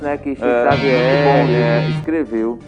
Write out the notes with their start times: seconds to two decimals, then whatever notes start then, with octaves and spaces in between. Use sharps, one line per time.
0.71 D#3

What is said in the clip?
né, que Chico é, Xavier é, escreveu.